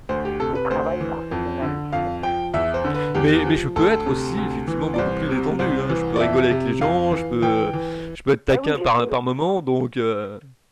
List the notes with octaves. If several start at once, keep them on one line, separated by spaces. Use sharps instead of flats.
D2 C5
G4
C3 A4
B4
D2 C5
E3
F2
D3
F2 F5
F3 G5
E2 E5
C5
D3
B4
E2 G4
F3
D2 A4
C3
D2
E3
D5
C2 C5
C3
C2 C5
E3
D5
F2 E5
C3
F2 F5
E3
E3 G5
E3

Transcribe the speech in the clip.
de travail professionnaliste. Mais, mais je peux être aussi effectivement beaucoup plus détendu. hein. Je peux rigoler avec les gens, je peux je peux être Ah oui, taquin par moment donc euh,